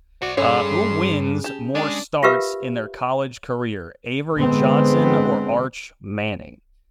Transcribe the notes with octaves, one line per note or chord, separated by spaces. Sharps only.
F#4 C5 D5
G2 C#3 C#4 A4 C#5 C6
G4 A5
G#3 D4
F4 G4 A#4 B4 E5 F5
D3 G#3 B3 C4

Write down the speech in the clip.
Uh, who wins more starts in their college career, Avery Johnson or Arch Manning?